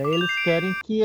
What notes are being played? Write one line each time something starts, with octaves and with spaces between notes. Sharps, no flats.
D6
F7
G6
C7
D7